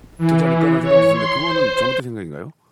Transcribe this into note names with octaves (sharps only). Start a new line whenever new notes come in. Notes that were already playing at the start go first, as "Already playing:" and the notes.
E3
C#5
C6
C5